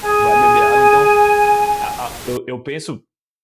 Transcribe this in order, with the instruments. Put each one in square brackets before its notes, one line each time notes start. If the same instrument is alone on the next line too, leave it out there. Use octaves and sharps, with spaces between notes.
[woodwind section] G#4 G#5